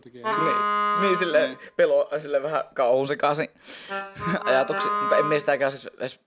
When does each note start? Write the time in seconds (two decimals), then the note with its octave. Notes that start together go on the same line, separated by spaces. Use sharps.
0.25 A3
0.32 G#3
3.90 G3
4.20 G#3
4.44 G#3
4.50 G3
4.70 G3
4.79 G#3